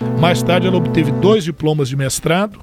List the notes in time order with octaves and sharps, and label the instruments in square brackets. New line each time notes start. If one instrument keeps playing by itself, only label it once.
[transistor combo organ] B2 A3